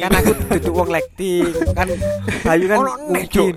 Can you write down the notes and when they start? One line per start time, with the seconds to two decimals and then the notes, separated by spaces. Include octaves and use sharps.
0.17 E2 A4
0.27 F2
0.39 F2
0.50 E2
0.62 A#4
0.74 G#4
0.85 G4
0.97 C5
1.54 F2 B4
1.66 F2 C#5
1.77 F2 C#5
1.88 F#2 C5
2.00 G2 D5